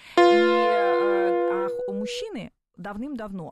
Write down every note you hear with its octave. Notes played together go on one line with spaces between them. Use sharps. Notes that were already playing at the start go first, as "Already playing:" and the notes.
F4 B4